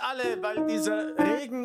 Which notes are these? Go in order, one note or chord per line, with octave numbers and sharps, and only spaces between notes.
F#4
D#4
D4